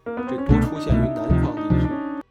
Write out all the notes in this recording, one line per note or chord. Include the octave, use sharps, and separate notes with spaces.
A#3
B3
C4
C#4
C2 B2 F#3 A3 D4
D#4
D#4
C2 B2 F#3 A3 E4
E4
D#4
D2 C3 F3 D#4
D4
D#4
D2 C3 F3 D4
D4
C#4